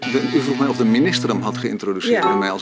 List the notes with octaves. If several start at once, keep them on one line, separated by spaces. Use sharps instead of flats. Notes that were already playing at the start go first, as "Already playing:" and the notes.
B2 F#5
F#4 G4 A5 C#6 E6